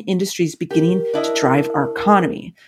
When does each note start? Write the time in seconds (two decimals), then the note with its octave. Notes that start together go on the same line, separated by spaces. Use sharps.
0.71 G4 A#4
1.14 D4 E4 D#5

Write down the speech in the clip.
industries beginning to drive our economy,